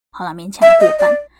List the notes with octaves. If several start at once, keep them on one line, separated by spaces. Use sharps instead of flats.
E5
D#5
D5